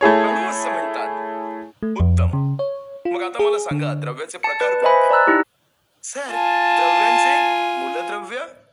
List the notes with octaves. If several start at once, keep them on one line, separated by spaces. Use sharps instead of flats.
A3 E4 G#4 C#5
A3
F2
C#3
C#5
F4
G#4
D3
A5 C#7
B4
B4 C5 D#5 E5 G#5 B5
D5 A5 A#5 E6 F#6
D#4 E4 G4
F4 G#5 A5